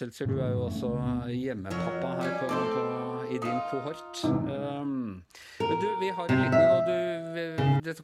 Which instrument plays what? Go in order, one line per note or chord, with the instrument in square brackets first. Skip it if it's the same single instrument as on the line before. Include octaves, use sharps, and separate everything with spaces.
[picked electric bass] A2 C#3 E3 A3
G#2
F1 G#2
A3 C#4
C#2
B2
[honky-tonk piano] F2 [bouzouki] F#3 A#4
[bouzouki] G3 C4 C#4
[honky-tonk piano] A3 D6 [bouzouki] C4 A4 C5
[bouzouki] D#4 F4 [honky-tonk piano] D#6
[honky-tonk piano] E2 G#2 C3
[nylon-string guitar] A#4
C3
E5
C#3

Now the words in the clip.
Seltzer, du er jo også hjemmepappa her på, på, i din kohort. Um, men du, vi har en liten en, og du Dette